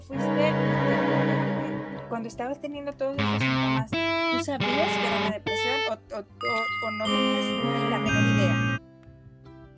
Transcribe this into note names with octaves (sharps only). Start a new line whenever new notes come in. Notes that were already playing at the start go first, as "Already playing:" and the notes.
C#3 G3 C#4 D#4 A#4 B4
G#2
C3
E4
G3 G#4
A4
D#6 C7
G#3 C4 D6 G7
C#3 A#3
A#1 G#2 C#4 G6 D#7 F7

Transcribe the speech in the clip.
fuiste metiendo en, cuando estabas teniendo todos estos síntomas, ¿tú sabías que era una depresión o, no tenías ni la menor idea?